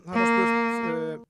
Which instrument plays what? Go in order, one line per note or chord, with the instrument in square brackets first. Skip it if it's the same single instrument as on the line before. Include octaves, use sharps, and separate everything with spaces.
[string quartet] A#3